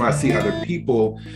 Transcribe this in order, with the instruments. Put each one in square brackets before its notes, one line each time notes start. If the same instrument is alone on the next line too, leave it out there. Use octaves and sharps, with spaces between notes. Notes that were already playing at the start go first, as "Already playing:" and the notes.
Already playing: [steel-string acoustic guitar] D4
[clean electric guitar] D2
[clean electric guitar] D2 [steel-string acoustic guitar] F4
[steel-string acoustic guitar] E4